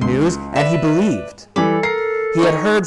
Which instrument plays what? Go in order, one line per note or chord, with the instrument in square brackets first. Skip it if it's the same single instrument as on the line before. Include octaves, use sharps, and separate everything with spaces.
[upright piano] C#2 [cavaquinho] C6
[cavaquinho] B4 E5 [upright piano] D5
[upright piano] E3 G3 [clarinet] A4 [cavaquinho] B5 D6
[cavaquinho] A#4 [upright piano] C7
[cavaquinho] D#4 C#5